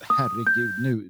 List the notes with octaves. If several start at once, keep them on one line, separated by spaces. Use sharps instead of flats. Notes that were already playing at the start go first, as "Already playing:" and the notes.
D#6
G6